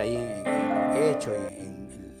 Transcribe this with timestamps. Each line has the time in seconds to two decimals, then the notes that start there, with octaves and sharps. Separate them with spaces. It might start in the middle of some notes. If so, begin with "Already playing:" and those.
Already playing: D5
0.15 D#5
0.46 D3 A3 C4 D5
0.70 F5
0.76 D#5
1.06 D5
1.29 C5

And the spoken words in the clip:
ahí en, los hechos y en,